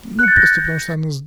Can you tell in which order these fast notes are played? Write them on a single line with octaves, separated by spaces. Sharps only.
F#6 C#7 A6 G6 A#6